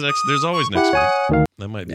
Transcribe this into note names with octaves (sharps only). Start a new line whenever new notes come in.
D#6
C#6
E4 G4 F#5
C#5 G#5 D#6
D2 D#3 F5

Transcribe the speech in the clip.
Next, there's always next week. That might be.